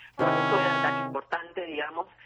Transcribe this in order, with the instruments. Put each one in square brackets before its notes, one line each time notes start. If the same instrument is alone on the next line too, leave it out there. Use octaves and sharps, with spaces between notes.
[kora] C3 D#3 E4 [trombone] C#4